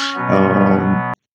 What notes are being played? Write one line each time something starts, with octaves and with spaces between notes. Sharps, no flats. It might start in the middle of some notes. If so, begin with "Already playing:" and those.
Already playing: C#4
B2 F#3 B3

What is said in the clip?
Ähm,